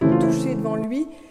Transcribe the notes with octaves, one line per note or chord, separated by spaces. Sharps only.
C#3 E3 A3 C4 E4
F4
E4